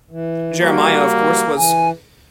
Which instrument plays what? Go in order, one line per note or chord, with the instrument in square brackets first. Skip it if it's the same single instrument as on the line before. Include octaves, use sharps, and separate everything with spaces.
[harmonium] E3
[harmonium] G3 F#4 [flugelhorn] A#3
[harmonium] E3 [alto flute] G#5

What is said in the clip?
Jeremiah, of course, was